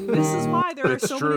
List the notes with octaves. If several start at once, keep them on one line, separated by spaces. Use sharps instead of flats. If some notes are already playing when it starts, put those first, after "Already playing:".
Already playing: G3 G4
D#3 C#4
A#2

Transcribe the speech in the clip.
this is why there are it's so true.